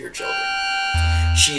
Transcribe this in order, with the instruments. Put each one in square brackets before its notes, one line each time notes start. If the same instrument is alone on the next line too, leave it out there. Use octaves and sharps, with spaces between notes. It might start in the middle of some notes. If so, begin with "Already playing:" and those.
[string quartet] G5 F6 F#6
[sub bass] E2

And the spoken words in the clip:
her children. She